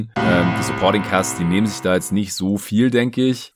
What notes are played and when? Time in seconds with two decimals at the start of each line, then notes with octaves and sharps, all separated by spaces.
0.16 C2 A2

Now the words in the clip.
ähm, die Supporting Casts, die nehmen sich da jetzt nicht so viel, denke ich.